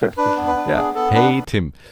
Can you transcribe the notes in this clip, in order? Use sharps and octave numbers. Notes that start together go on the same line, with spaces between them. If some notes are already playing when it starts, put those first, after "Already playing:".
D4 B4
B3
B4
D4
B3 G#4
B3 A4
D4 B4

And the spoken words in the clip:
Ja, hey Tim.